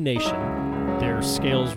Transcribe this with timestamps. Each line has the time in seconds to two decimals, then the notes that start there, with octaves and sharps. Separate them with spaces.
0.16 D#4
0.25 F#3 E4
0.40 C#2
0.56 C#3
0.72 C#2
0.88 F#3
1.03 C#2
1.19 C#3
1.36 C#2
1.51 E3 E4